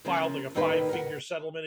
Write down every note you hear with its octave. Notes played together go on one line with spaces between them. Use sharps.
C#3 F3 A#3 C#4
F2 A2 D#3 A#3 D#4 B4
A#4 F#5